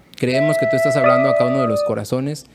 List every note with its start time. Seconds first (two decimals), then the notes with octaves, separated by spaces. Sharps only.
0.33 E5
1.04 D5 D#6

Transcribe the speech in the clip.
Creemos que tú estás hablando a cada uno de los corazones.